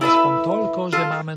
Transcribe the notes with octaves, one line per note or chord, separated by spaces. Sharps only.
E4 A4 B4 E5
F4 A4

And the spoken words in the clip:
aspoň toľko, že máme